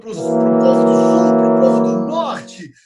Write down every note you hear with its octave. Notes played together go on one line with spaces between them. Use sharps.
E3 F#3 A#3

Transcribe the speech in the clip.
para o povo do sul, para o povo do norte,